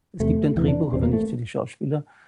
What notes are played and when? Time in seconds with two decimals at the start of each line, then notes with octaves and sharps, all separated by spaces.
0.20 E2 C3 A3
0.56 E2 C3 E3
0.68 D4
0.93 E2 C3 C4
1.03 A#3
1.13 A3